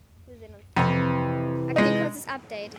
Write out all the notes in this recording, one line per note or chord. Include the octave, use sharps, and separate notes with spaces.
F2 C3 E3
G#3 D#4